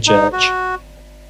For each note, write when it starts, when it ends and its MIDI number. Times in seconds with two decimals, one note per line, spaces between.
0.07 0.28 63
0.33 0.75 66